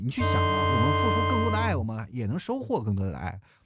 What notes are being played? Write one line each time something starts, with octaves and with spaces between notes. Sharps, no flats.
F#2 D3 D#4 C6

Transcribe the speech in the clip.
你去想啊，我们付出更多的爱，我们也能收获更多的爱。